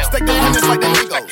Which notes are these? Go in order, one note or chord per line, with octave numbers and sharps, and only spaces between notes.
D#4
C4
C#3 C#4
D#3 D#4 F#4 A4
E3 E4